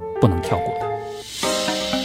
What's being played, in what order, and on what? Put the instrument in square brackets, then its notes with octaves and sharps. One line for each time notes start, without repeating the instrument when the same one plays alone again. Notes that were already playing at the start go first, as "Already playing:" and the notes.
Already playing: [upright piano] A4
G4
[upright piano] A#4 [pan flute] E5
[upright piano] A4 [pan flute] F5
[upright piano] G#4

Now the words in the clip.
不能跳过的。